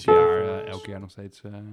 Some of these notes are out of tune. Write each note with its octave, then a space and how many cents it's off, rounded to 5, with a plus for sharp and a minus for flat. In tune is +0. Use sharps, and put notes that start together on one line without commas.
A4 -30